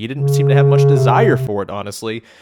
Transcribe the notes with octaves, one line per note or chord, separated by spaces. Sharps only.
C#3
C3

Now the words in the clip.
He didn't seem to have much desire for it, honestly.